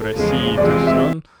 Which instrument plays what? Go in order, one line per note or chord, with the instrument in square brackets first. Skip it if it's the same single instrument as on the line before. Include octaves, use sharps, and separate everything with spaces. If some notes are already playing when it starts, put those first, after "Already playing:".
Already playing: [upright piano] A4
[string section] E2 C#3 F3 G#3
[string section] E2 C3 F3 G#3 C4 [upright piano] D5
[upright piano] E5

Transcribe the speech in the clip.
России, то есть он